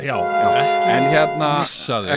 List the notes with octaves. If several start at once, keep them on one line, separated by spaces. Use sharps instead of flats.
G#3 F#4 G#4 A4 B4 F5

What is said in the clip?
Já, Já, ekki en hérna missa þig.